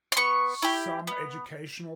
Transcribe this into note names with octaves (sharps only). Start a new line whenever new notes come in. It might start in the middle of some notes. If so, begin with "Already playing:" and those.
C6
B3 C#6
E4 G4
B3